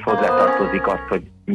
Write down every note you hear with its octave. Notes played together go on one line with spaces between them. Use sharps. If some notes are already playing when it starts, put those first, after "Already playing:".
A#3
C5
B3
A#4
C#4